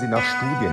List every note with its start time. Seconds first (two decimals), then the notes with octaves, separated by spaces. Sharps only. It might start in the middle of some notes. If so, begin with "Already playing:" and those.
Already playing: F#5
0.16 B3